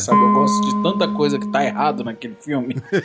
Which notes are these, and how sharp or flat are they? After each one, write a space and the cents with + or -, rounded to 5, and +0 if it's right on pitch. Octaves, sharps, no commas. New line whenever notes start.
G#3 +0 C6 -25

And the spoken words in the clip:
sabe? Eu gosto de tanta coisa que tá errado naquele filme.